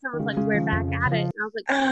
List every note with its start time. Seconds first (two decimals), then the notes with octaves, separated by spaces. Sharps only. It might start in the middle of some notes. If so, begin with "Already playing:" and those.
0.13 D#3
0.20 C#3 G#3
0.37 C#3 G#3
0.54 D#3 F3
0.72 F2
0.88 C#3
1.05 C#3
1.12 F3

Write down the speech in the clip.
and was like, "We're back at it." And I was